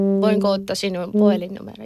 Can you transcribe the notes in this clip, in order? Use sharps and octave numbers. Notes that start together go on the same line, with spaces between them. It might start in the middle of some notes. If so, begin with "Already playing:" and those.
Already playing: G3
G#3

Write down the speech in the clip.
Voinko ottaa sinun puhelinnumero?